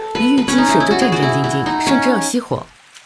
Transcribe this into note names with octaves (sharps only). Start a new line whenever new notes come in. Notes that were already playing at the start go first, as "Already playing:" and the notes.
Already playing: A4
B4
B4
C#4
D#4
E4
E4
F#4
G#4
F#4
E4
E4
D#4
C#4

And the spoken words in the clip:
一遇积水就战战兢兢，甚至要熄火。